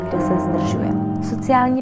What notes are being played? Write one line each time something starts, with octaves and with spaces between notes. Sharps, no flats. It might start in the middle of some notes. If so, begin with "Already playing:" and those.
Already playing: F#2
D#3 G3 C4 F4
F#2
D#3 G3 C4 F4
A1
G2 D#3